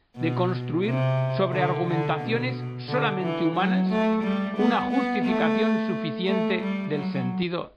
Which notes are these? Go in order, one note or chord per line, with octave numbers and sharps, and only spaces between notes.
B2
C3
D3
D3
B2
D3
E3
F#3
A3
G3
B3
B3
A3
A3
G3
F#3